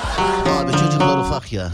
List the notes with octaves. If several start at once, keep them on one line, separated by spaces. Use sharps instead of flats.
F#3 G3
F3 C#4
D3 F3
F#3 C#4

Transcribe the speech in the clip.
Abi çocuklar ufak ya.